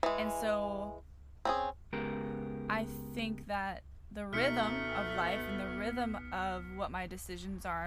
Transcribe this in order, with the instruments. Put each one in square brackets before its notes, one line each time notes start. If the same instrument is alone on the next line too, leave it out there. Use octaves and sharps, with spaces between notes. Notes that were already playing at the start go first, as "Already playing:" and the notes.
[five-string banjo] E3 G#3
C4 C#4 G#4
[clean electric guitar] C#3 G#3 B3 G4 A#4
[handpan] B2 D#4 [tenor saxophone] A3 [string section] B3 [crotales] F6 B6 C#7